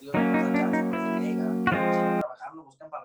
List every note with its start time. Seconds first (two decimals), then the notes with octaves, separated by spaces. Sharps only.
0.14 F#3 A#3 C#4 D#4
0.34 D#4
0.54 D4
0.73 D#4
0.93 E4
1.67 F#4
1.72 F3 G#3 C4 F4